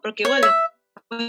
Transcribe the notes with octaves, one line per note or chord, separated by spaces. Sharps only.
C#5
E5